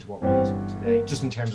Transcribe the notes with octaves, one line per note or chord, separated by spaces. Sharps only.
G1 G2 E3 G3 C4 C#4
A#3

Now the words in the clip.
to what we're using today just in terms